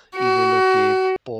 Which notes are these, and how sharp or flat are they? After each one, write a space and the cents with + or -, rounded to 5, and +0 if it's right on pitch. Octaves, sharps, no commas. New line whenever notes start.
F#4 +30